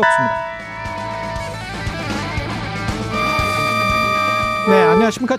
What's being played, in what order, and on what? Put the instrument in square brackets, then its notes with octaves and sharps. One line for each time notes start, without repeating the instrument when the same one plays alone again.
[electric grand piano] E5 A#5 B5 F#6 G#6 A6
[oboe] D#5 [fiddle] D6
[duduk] A4